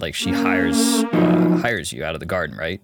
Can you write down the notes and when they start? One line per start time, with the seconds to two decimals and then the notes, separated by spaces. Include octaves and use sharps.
0.24 A#3 C#4
1.13 F3 F#3 D#4 F4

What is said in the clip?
Like she hires uh, hires you out of the garden, right?